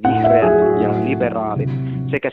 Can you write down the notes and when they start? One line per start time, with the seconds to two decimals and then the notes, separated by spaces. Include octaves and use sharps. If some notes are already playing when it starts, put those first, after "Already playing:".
0.04 A2 F#5
0.24 E5
0.42 F#3 G#4
0.62 F#4
0.80 A2
1.18 F#3
1.56 C3
1.93 F#3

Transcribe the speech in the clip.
vihreät ja liberaalit, sekä